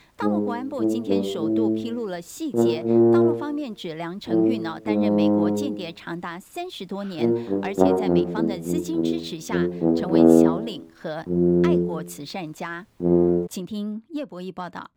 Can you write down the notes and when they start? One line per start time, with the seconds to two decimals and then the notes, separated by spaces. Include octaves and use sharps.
0.22 G#2
0.79 A2
1.09 G2
1.38 A2
2.54 A#2
2.84 A#2
4.29 A2
4.87 G#2
7.20 A#2
7.48 G2
7.78 F#2
8.06 F2
8.36 E2
8.66 F2
8.94 E2
9.52 F2
9.81 E2
10.10 E2
11.27 F2
13.02 F2